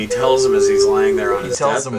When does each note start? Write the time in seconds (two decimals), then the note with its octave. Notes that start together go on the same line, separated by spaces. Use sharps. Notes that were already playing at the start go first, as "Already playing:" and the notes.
0.10 B4
0.28 G4
1.14 F#4
1.31 B4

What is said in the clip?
he tells him as he's lying there on he his tells deathbed.